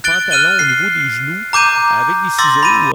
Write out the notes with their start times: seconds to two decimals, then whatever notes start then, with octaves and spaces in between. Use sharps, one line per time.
0.04 F#6 A6 D7 G7
0.31 F6 F#6 D#7 G7
0.59 C7
1.53 A#5 D6 G6 D#7
2.38 C6 D6 E6 A6 A#6
2.63 B5 D#7